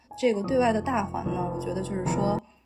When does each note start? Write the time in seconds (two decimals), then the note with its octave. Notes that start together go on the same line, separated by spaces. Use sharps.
0.11 G#5
0.22 A#5
0.33 C#6
0.44 F1 F2 F3 D#6
0.85 C#6
1.25 F1 F2 F3
2.06 F1 F2 F3 A#5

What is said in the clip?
这个对外的大环呢，我觉得就是说，